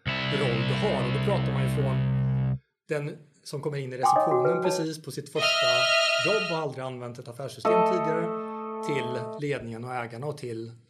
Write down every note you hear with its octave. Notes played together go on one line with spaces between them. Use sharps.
C2 E4
G5 G#5 C6 D6 D#6
D#4 C#5 D#5 C#6 D#6
F#4 D6
B4
C#5 A5
D#5 E5 F6
A3 A4 D#5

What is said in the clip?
roll du har. Och då pratar man ju från den som kommer in i receptionen precis på sitt första jobb och aldrig använt ett affärssystem tidigare till ledningen och ägarna och till,